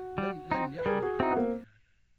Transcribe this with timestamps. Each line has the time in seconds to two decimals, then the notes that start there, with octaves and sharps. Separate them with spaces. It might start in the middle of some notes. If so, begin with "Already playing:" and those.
Already playing: F#4
0.18 G3
0.51 C4 D#4
0.79 B4
0.86 G3 G#4 A#4
1.02 F#4 G#4
1.19 C4 D#4 E4 F#4
1.31 B3
1.37 A#3 C4